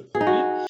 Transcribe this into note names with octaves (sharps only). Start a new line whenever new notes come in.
G#4
D#4
F#4